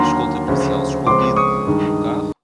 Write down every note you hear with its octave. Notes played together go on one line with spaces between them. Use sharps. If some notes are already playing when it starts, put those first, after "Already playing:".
Already playing: D#2 D3 F#3 A#3 A#5 C6
D2 C#3 F3
C#2 C#3 F3 G#3 C4 C6 D6
C#6 D#6
G2 D#3 G#3